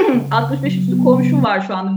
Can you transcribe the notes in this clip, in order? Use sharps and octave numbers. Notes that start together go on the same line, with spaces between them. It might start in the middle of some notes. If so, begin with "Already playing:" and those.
C#3
D2
F#3
B3
C#3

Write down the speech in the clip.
65 üstü komşum var şu anda.